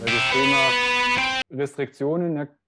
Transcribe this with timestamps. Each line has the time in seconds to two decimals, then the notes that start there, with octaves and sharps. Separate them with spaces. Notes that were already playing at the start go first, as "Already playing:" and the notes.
0.08 E5 G5
0.31 B3 B4
1.18 C4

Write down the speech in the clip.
Weil das Thema Restriktionen,